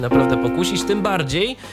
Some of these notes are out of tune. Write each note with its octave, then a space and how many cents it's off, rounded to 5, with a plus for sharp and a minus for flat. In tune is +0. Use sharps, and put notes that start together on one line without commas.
C4 +15 F4 +0 A#4 -25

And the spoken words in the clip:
naprawdę pokusić. Tym bardziej,